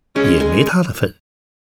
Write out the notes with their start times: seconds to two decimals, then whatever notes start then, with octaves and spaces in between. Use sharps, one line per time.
0.16 G#3 C#4
0.40 G#3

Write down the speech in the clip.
也没他的份。